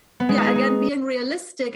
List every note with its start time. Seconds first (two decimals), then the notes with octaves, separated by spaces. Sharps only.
0.20 B3
0.29 G#3
0.38 D#4
0.47 G#4
0.55 D#4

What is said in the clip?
Yeah, again, being realistic.